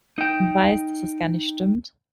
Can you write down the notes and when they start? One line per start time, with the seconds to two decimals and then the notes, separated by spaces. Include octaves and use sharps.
0.18 D#4 G5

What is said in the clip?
und weißt, dass es gar nicht stimmt,